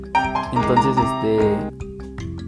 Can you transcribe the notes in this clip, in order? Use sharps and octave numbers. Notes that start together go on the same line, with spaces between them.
C3 G5 A#5
G#5 C6
D#3 G#3 A#5 D6
A#5 D6
C3 A#5 D6
D#3 G#3